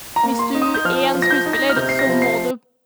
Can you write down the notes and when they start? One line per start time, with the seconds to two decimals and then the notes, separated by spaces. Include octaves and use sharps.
0.16 A#5
0.23 A#3
0.39 C6
0.55 D#4
0.62 D#6
0.74 G6
0.85 F3 F6
1.15 F3
1.22 A#6
1.31 G6
1.46 D#4
1.53 A#6
1.70 F6
1.76 C3 G6
1.89 C7
1.99 A#6
2.07 F3
2.22 C7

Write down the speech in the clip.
Hvis du er en skuespiller, så må du